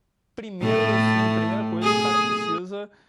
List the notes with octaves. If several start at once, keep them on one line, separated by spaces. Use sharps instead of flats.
A2 A3
G#4